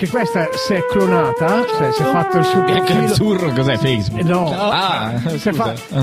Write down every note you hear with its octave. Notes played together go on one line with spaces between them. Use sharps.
A#4
C5
B4
A#4
B4
A4
G4
F#4
E4
F4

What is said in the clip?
che questa si è clonata, cioè si è fatto il suo profilo. azzurro cos'è Facebook? Eh, No, Ah, si è, fa- Ah.